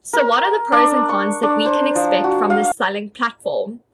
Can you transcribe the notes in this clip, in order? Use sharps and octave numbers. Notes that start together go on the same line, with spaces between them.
A#4
D4
C#6
D4
C5
F3
F#4
F5